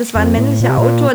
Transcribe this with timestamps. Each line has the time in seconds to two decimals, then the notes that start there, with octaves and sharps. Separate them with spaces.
0.15 F2
0.38 A2
0.60 A#2
0.69 C3
0.78 A#2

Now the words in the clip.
Es war ein männlicher Autor.